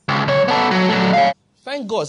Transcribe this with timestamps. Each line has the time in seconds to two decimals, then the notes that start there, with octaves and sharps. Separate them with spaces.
0.09 C#2
0.28 B1 C#5
0.48 B3 A4
0.71 F#3
0.89 F#3 A3
1.13 C#5 F5